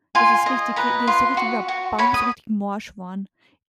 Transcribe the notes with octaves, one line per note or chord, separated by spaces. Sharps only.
F4 G#5
D#5
B4 A#5
F4
F#4
F#4
C#5 B5
D#6